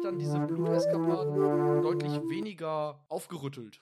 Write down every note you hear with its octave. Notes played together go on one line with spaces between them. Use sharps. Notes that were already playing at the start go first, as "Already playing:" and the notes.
Already playing: F4
D3
E3 E4
F4
A4
C5
E3 D5
E4
F4
D3 A4
G4
F4
D3
E4